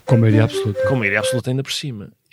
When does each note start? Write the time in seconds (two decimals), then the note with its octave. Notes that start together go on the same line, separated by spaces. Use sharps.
0.07 C5
0.30 D4
0.53 G4
0.76 C5
1.21 C5